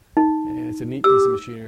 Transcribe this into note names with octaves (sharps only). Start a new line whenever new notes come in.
D#4
G4 E6